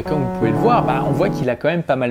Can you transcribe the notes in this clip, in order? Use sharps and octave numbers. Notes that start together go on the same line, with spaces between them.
F#3
D3
E3
F#3
A3
B3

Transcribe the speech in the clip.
Et comme vous pouvez le voir, bah, on voit qu'il a quand même pas mal